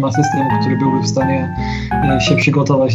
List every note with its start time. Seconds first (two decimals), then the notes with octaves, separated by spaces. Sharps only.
0.15 F#5
0.23 G5
0.32 G#5
0.41 A5
0.50 A2 E3 G#3 G#5 A#5
0.85 A2 E3 G#3
1.21 F#2 D3 F3 G5 A5
1.56 C2 B2 G#3
1.91 C2 A#2 G3 F#5 G#5
2.02 G5
2.09 E5 F#5
2.27 F3 D#5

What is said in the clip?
ma systemu, który byłby w stanie e, się przygotować